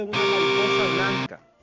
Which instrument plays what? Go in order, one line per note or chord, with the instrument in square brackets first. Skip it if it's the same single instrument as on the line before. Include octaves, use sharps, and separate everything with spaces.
[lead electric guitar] C3 A#4 [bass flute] G4 [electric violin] C#6 D6